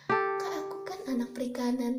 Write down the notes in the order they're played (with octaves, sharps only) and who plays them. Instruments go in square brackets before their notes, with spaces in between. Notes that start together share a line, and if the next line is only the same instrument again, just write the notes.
[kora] G4 A4